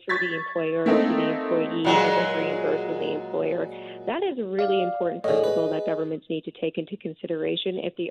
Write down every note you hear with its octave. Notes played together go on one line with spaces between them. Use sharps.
C#6 G#6 A6 B6
A3 A#3 C4 D#4 A4
A#2 F#3 G#3
D5 F5
A2 D3 G#4 D#5
B4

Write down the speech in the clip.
through the employer to the employee and then reimbursing the employer. That is a really important principle that governments need to take into consideration if they